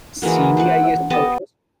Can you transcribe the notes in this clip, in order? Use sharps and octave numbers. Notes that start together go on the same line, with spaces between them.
E3 G#3 A#3 F#4
C5 D5 F#5
B3 G4 D#5 A5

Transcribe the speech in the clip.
sí hay estudios,